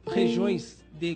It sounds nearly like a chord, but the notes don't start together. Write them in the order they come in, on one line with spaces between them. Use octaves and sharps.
A4 F4 A#3